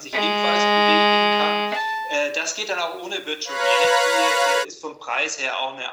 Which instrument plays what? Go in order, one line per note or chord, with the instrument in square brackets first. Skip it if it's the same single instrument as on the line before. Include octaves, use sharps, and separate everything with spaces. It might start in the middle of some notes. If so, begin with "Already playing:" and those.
[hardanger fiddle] G#3
A5
[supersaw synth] B4 C#5 F5 A#5 B5 F#6